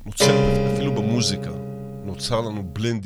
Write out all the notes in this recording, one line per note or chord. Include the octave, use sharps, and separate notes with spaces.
C2 C#3 D5 B5 C6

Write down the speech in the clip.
נוצרת, אפילו במוזיקה, נוצר לנו בלנד